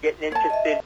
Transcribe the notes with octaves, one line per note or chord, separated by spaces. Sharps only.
C#5 A5
D#5 E5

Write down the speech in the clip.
getting interested